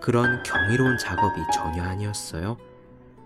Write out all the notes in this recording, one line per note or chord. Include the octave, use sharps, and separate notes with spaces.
G6
G#6
G6
A#5
G#5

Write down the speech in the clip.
그런 경이로운 작업이 전혀 아니었어요.